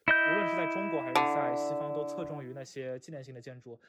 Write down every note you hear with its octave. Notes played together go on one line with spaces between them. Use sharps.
E4 D#5 G6
D3